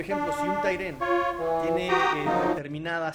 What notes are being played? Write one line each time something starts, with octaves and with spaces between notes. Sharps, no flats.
D4
F4 C#5
E3
F#4 G4 G5 A#5 D#6
F3 F#3 A#3 D#4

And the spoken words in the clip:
ejemplo, si un Tyren tiene eh, determinada